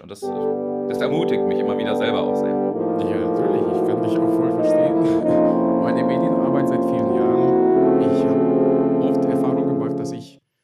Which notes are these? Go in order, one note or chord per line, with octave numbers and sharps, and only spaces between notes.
G2 D3 G3 B3 G4 A4
G4 A4
A2 F3 A#3 D#4
F#4 G#4
E4 F#4
E4
D#4
E4
F2 C3 F3 A#3 C#4 D#4
E4
E4
E4 F#4
C#3 F3 A3 C4
F#4 G#4